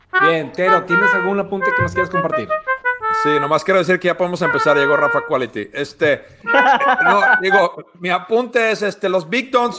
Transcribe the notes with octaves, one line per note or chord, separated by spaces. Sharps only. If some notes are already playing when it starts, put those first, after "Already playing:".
F#4
G4
A4
A#4
B4
A#4
C5
B4
C5
C5
C#5
D#5
D#5
C5
B4
A4
B4
A#4
A4
A#4
A#4
B4
C#5
F#5
F5
G5
F#5
G5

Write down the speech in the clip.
Bien, Tero, ¿tienes algún apunte que nos quieras compartir? Sí, nomás quiero decir que ya podemos empezar. Llegó Rafa Quality. Este, no, digo, mi apunte es este, los Big Dons.